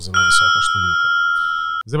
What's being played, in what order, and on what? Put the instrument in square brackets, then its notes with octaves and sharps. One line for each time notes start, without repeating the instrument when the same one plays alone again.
[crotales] E6 F6